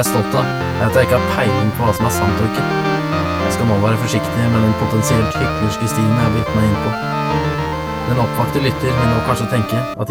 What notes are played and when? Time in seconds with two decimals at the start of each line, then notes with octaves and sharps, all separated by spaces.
0.05 G3 D#4
0.24 D#4
0.33 C3
0.42 F4
0.60 F2 A4
0.75 A4
0.89 F2 A#4
1.03 C5
1.16 G3 C5
1.30 D5
1.44 C3 C5
1.58 D5
1.73 F2
1.87 C5
2.00 F2 A4
2.14 F4
2.28 G3 D#4
2.43 D#4
2.56 D#3 F4
2.71 G4
2.84 D4 G4
3.12 F2 D#5
3.25 D#5
3.40 G3 C5
3.67 D#3
3.95 D4
4.23 F2
4.52 A3
4.79 D3
5.07 D#2 D5
5.22 D#5
5.34 D#2 F5
5.44 D5
5.49 D#5
5.62 A3
5.90 D3
6.11 D#5
6.19 D#2 D5
6.46 D#2 C5
6.74 A3 D5
6.93 F5
7.02 D3
7.12 D#5
7.30 D#2 A#4
7.44 A4
7.58 D#2 A#4
7.72 C5
7.87 A3
8.15 D3
8.41 D#2
8.70 D#2
8.89 D5
8.97 A#3 D#5
9.25 G3
9.53 D4